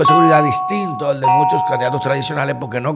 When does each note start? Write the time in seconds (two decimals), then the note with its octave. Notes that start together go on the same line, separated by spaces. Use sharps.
0.05 F#5 C#6
1.24 F#5 A#5